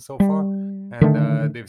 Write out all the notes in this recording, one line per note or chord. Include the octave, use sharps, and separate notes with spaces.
G3
D3 D#3 A3